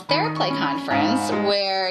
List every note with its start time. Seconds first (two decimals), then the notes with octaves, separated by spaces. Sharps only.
0.09 D#3 B5
0.24 D#6
0.37 C#6
0.50 C#4
0.64 B5
0.91 G#2 F5
1.09 F5
1.18 F#5
1.32 G#3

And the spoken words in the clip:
Theraplay Conference where